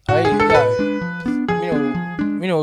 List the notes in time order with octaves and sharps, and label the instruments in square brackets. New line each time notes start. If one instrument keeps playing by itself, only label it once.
[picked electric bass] A2 [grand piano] F#4
[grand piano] G#4
[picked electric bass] G#3 D4
[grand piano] A4
A4
[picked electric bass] A2 [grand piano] B4
[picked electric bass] G#3 D4
F3
B3 D4
[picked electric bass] F3 [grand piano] G#4
[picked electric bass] B3 D4
F3
G#3 D4